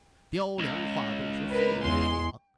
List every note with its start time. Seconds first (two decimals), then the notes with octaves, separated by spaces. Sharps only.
0.58 C#2
1.50 A#4 B4
1.81 E2 G#3 C6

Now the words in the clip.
雕梁画栋是富丽堂皇，